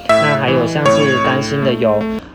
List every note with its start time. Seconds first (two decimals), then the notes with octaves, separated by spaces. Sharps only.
0.09 A2 E5
0.48 E3
0.85 A2 C#5
1.24 A2
1.62 A3
2.01 A3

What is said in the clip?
那还有像是担心的有。